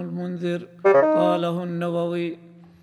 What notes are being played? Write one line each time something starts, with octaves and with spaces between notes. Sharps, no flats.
G3
C#3
D#4